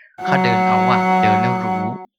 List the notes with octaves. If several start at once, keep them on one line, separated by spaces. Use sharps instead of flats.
F#3 F#5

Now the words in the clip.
เขาเดินเอาว่า เดินแล้วรู้